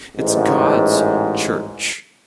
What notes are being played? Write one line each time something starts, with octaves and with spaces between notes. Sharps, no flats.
A1 G#2